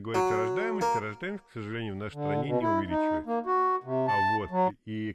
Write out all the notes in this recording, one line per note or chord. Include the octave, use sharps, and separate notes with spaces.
F#3
A#3
D3
B2
E4
D#4
A#3
F#4
C3
A5
F#3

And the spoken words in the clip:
говорить о рождаемости, рождаемость, к сожалению, в нашей стране не увеличивается. А вот, и